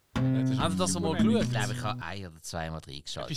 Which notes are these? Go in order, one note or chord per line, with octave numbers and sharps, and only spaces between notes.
C3
F#2
A2
B2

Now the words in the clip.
Ist Habt ihr das Super Nanny. geschaut? Ich glaube, ich habe ein oder zweimal reingeschaltet.